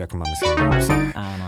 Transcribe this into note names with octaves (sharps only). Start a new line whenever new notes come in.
G5
F#4 D5 B5 C#6
C#3 A3 D#4
A1 C3 C#4 F#4
G1 D3 D#4 A6 D7